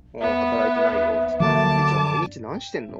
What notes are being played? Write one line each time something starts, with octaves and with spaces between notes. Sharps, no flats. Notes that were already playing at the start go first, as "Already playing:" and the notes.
B3 E5
D3 F3 F#3 A#3 A5 D6